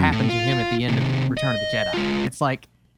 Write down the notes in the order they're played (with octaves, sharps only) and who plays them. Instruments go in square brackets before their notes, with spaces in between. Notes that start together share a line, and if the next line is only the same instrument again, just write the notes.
[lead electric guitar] A2
F4
C3 D#3
D#5
G#3 F4